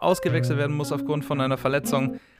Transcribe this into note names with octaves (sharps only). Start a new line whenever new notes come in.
C5
B2
C#4
B1 B2
G#3 A#3 C4